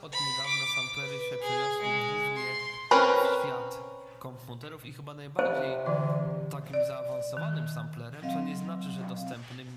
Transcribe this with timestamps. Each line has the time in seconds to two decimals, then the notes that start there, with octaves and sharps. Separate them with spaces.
0.12 B5
0.46 D6
0.99 B4
1.41 G#4
1.82 G#3
2.36 C6
2.91 C4 C#4 A#4 B4
5.39 C3 C5
5.86 D3 E3 D5
6.73 D5
7.37 D#3
8.22 F#3 C4 D#5 F5